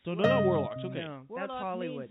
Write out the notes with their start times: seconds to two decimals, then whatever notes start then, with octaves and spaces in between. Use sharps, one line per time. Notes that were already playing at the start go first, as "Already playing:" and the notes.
0.24 G2 C#3 G3 D#5
0.76 C3